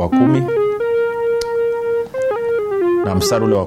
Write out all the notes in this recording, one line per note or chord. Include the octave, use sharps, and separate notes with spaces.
C4
D#4
F4
A#4
G#4
A#4
C5
G#4
A#4
G#4
G4
F4
G#4
G#4
G4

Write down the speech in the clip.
wa kumi na mstari ule wa